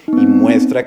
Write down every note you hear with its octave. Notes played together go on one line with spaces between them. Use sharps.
B3 C4 D#4